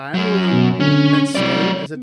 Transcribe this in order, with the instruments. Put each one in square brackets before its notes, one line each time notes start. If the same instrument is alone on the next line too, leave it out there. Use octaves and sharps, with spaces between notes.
[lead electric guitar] F#2 F#3
[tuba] B2
[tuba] D3 [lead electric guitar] C#4
[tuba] C2 [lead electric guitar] F#3 D5